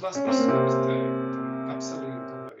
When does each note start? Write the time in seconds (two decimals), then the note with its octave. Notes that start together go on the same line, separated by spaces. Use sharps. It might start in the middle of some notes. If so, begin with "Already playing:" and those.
0.15 C#4
0.27 C4
0.38 A#3
0.48 C3 C4